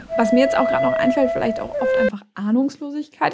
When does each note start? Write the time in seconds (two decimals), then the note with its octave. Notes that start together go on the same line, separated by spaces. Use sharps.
0.10 E5
1.73 D5
1.79 C5